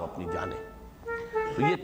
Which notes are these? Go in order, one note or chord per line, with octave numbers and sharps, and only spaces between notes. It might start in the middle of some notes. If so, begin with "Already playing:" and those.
A4
A#4
A4
G#4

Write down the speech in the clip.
اپنی جانیں۔ تو یہ